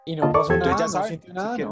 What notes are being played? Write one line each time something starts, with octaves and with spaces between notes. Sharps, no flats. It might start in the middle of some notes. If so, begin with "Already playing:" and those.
D3 A#3 F4 D#5 A5
A4 D5 C#6 D6
E2 G4 A4 A5 G#6
C#6